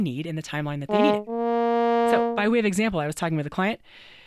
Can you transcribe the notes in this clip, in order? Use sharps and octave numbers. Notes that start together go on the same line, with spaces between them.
G#3
A#3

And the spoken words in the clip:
need in the timeline that they need it. So, by way of example, I was talking with a client